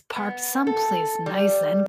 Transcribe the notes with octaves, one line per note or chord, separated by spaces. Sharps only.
B3
A4
G3